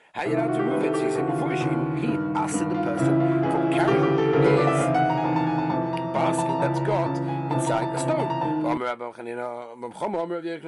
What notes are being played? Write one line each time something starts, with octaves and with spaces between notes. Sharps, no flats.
C2 C3 D#3 E4
F4
F#4
G4
C2 C3 D#3 B4
A4
G4
G4
D#2 C#3 E3 F#4
F4
F4
F#4
D#2 C#3 E3
G2 D#3
G2 D#3
F4
C#2 C#3 E3 E4
E4
F4
F4
C#2 C#3 E3 G#4
E4
F4
D2 C#3 E3 G4
G4
A4
D2 C#3 E3 A#4
B4
D5
E5
E2 C3 D#3 F5
F#5
A#5
G#5
E2 C3 D#3 A5
A5
G#5
A5
F2 C3 E3 A5
A#5
F2 C3 E3 A#5
A5
A5
A#5
C#2 C#3 E3 A5
A#5
A#5
C#2 C#3 E3 A5
G#5
C#2 C3 E3 A5
A#5
A5
C#2 C3 E3 A5
A5
A#5
D#2 D#3 A5